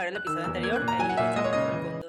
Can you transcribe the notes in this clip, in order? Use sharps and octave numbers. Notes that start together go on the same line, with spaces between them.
F#6
D#3 E6
E2 E6
A#3 G#6
F#6
A#2
A#5
F#3 G#5
F#5
A#2 E5
G#3 D#5
C#5
C#3 D#5
E3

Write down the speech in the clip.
ver el episodio anterior, que ahí echamos todo el cuento